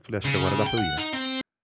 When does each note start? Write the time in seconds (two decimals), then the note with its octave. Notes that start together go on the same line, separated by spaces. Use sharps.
0.25 C#3
0.66 G5
0.78 F#5
0.98 D#4
1.13 C4